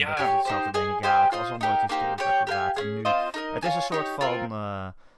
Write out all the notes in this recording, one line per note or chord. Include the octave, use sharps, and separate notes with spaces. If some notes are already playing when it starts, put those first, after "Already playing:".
G4 C#5 G#5
D#4 G4 C5
G#4 D#5 G#5
G4 C5 D#5 G#5
F4 C5 D#5
D#4 G4 A#4
A#3 D#4 G4 C5
G4 C#5 G5
G4 A#4 F5 G#5
C#4 F4 G#4
C4 F4 C5 D#5
D#4 A#4 D#5
F4 G#4 C#5 G#5
D#4 G4 C#5
C4 F4 A#4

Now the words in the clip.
Ja. Battlefield zat, dan denk ik, ja, het was al nooit historisch accuraat. En nu, het is een soort van, eh,